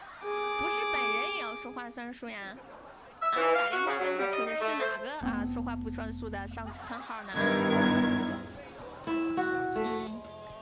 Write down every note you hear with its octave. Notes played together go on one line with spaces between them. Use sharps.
G#4 D6
E5
E3
F5
F#4
C#3
F#3
G3
D#5
D#4
A3
C5
F1 A3 B3 C4
G2 D#3 B3 E4 A#4 G#6
E4
F#4
A3